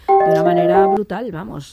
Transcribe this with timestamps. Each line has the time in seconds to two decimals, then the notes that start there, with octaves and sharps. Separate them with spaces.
0.09 G4 G5
0.20 D#5
0.32 D#5
0.45 F4 F5
0.58 D#5
0.74 G4 G5